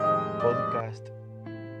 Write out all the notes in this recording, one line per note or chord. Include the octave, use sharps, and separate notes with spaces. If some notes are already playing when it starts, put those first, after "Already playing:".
Already playing: F2 D#3 G#3 D#5
D5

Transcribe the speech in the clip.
podcasts